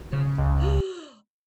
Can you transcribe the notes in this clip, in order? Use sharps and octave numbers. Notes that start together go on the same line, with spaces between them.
C#3
C#2